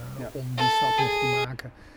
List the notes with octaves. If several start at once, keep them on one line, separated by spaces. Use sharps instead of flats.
A4
G#4